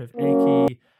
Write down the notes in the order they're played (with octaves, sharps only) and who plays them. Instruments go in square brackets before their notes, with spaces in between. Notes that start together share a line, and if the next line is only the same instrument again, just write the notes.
[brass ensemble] F#3 A#3 C#4